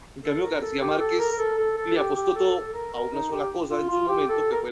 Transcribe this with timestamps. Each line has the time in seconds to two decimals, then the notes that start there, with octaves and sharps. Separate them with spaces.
0.22 A4
0.41 A#4
0.61 A4
0.81 G4
1.00 A4
1.19 A#4
1.32 A#4
1.39 A4
1.58 A4
1.77 A4
1.96 G4
2.15 G4
2.35 A4
2.55 A4
2.74 A#4
2.94 A#4
3.13 D#4
3.32 G4
3.71 F4
3.90 F4
4.09 G4
4.29 A4
4.52 A#4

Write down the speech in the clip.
En cambio, García Márquez le apostó todo a una sola cosa en su momento, que fue